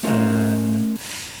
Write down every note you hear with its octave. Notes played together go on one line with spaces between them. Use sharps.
A3 C#4 F4 A#4 D#5 F5